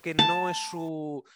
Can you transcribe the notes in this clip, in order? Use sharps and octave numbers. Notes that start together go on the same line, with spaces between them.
A5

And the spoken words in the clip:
que no es su.